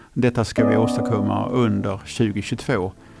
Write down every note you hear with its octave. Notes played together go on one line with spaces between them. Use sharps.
B3 C#4 D5 D#5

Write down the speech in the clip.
Detta ska vi åstadkomma under 2022.